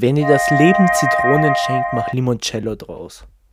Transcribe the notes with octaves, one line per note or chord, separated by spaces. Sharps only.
D#5 F5 G5 C6